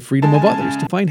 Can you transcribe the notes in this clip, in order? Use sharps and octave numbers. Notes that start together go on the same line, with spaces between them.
G#3 A5
G#5
C#3 A5
C#3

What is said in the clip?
freedom of others, to find